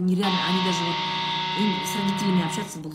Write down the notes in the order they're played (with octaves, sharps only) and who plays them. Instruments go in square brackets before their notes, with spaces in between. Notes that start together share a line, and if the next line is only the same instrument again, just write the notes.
[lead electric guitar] D#3 F#3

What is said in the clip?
нереально. Они даже вот с родителями общаться было